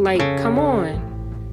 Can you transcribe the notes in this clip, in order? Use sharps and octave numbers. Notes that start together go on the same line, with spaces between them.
C#3